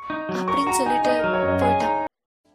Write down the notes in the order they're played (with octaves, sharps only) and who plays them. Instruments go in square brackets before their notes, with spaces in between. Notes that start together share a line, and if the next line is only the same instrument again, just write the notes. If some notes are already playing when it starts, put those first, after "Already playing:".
Already playing: [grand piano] C#6
[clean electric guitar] D#4
F#3
[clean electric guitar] A#4 [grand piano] C#6
[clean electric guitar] F#4 [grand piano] A#5
[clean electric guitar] D#4 [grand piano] G#5
[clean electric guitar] D#4 [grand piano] D#5
[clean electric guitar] F#3 [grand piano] A#4
[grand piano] C#5
[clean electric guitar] F#2 [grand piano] D#5
[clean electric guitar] G#4 [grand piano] G#5
[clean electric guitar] D#4 [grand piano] A#5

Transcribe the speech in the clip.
அப்படின்னு சொல்லிட்டு போயிட்டான்.